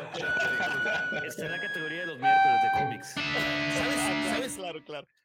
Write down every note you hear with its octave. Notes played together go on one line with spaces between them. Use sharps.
F#6
G#6
G5
D4 E5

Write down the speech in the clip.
Está en la categoría de los miércoles de cómics. ¿Sabes? Ah, claro, ¿sabes? claro, claro.